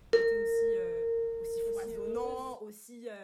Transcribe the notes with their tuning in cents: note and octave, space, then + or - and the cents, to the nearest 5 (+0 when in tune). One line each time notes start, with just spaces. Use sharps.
A#4 -25